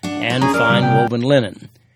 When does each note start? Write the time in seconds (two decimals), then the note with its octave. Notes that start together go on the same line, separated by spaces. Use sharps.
0.03 D4 F#5
0.30 C5
0.42 C#4 G#4 A#5
0.54 A#4 D5
0.70 C#3 G3
0.83 C3 G5